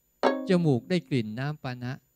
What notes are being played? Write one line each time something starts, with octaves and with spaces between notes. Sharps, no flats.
C4 D#4 C#5